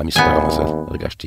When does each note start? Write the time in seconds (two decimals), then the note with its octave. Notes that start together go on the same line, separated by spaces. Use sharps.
0.16 D#2 B3 G#5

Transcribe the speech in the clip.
המספר המזל, הרגשתי.